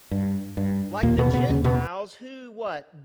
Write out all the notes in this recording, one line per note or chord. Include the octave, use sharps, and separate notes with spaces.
G2
G2
D#2 A#2 A#3
B2 B3
C#3
B2 B3
D#2 C#3 C#4
B2 B3